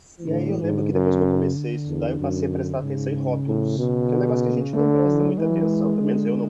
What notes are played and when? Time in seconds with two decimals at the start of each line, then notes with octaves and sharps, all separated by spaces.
0.24 C#3
0.29 A2 D3
0.50 E3
0.61 G#2
0.71 D3
0.93 F#2 C#3
1.14 D3
1.24 C#3
1.56 D3
1.87 E2
2.20 F#2
2.83 G#2 C#3
3.47 A2
3.79 B2
4.10 D3
4.31 C#3
4.46 D3
4.52 C#3
4.73 D3 A3
5.05 F#3
5.13 E3
5.20 F#3
5.38 E3 G#3
5.50 F#3
5.63 G#3
6.00 D3